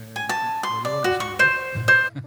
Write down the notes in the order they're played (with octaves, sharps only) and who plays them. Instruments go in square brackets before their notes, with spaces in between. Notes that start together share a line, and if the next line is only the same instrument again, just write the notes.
[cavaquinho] G#5
A5
C6
D5
F#4
C#6
C5
C5